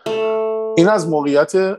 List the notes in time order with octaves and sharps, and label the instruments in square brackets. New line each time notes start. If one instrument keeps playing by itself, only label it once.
[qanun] A3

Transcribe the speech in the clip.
این از موقعیت